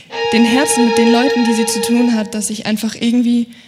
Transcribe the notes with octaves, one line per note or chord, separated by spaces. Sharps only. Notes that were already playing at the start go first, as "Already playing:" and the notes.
A#4 G#5 A#5